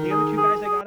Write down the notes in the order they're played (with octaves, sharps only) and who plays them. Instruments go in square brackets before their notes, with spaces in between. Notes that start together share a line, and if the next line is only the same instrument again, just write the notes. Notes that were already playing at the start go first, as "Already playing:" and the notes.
Already playing: [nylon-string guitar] D#3
[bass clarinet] G#4
G#4
G#4